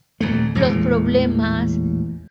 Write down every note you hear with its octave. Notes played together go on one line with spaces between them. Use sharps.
D#1 F2 A3
A1 E2 A#2 G#3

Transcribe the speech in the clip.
los problemas,